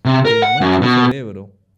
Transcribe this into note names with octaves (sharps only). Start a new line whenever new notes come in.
C3
A#4
F#5
F#2
B2